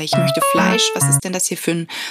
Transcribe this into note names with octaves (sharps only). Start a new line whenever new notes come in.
C#3 E5
C#5
F#3 A3
A4
C#3